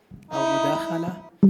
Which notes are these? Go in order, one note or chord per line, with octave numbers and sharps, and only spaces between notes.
D#4 E4